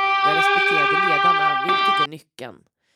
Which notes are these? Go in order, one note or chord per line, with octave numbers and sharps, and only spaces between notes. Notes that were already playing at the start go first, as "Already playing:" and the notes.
Already playing: G4
G4